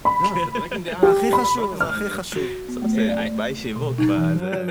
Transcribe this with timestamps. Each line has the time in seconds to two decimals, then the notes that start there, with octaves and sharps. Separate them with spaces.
0.05 B5
1.03 G4
1.33 B5
1.80 F6
2.36 F#4
2.68 B3
2.82 A3
3.09 D5
3.76 B2
3.98 D#4
4.17 E3